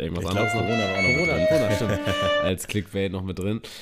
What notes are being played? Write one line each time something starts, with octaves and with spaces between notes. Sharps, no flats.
F5
E5
C#7
D#5
D4
D5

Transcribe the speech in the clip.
irgendwas Ich glaub, anderes noch. Corona war auch noch mit Corona, drin. Corona, stimmt. Als Clickbait noch mit drin.